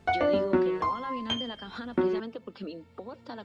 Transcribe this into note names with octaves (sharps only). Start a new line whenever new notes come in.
F#5
D4
G3
F#3
C6
G7
F#3